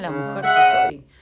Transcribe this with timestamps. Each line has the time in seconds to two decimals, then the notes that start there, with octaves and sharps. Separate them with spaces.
0.06 C#3
0.25 G#3
0.43 G#3 E5 F#5
0.56 D#5
0.62 C#3
0.68 E5